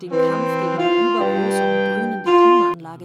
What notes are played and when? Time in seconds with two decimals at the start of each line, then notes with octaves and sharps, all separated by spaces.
0.11 E3 C4
0.77 F4 F5
1.18 G2 G5
2.25 F4